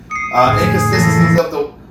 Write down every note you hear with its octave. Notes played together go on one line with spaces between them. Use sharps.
D#6 C7 C#7
F2 A2 D3 G#4
C#3 E3 A#3 A4 A#6 C7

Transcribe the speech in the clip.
Uh, inconsistencies of the